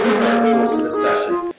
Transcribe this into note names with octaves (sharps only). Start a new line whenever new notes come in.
A#3
G#3
A#3
D#4
G#4
F4